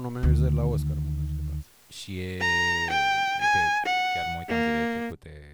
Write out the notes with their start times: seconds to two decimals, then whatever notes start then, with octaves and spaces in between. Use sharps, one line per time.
0.23 D2 D#3
2.41 A#5
2.90 G5
3.41 G#5
3.86 F#5
4.49 A#3